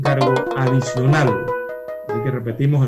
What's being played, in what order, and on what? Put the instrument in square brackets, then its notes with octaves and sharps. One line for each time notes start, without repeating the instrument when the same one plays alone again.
[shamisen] D#4 F#4 [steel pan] D#5
[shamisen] D4 F4
[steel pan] B4
[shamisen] A#3 D4
[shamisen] A#3 [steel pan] F4
[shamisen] G#3 [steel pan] B4
[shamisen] G#3
[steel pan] D#5
[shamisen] A#3
[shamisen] A#3 [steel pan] F4
[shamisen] A#3 [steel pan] B4
[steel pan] B4
D#5
D#5
G#4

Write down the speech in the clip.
cargo adicional. Así que repetimos,